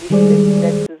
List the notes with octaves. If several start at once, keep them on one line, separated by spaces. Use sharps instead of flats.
D#3 G3 G#3 G#4 C5 D5